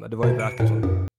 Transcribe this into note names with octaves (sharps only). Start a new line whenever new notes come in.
B2
C#7
A2
F#2